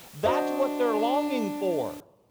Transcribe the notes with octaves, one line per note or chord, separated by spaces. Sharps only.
D4 F#4 C5 D#5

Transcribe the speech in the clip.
That's what they're longing for.